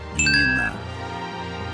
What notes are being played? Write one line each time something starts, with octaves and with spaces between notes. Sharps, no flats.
E7
G6
G#6